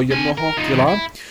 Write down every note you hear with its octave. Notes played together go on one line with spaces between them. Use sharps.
C4 G#5
A#4
D#4 F4
F#2 D#3
E4